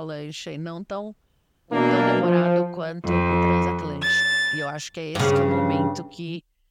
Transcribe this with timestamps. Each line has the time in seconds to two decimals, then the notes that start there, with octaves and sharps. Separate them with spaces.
1.71 B2 E3 A#3 D4
2.22 F3
3.04 F2
4.01 A6
5.15 G2 C#3